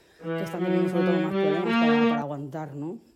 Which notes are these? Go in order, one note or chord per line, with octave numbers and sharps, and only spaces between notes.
E3
F#3
F#3
G3
A#3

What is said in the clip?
que están teniendo sobre todo más problemas para, para aguantar, ¿no?